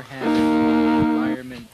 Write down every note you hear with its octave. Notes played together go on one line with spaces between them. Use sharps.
A#3 D#4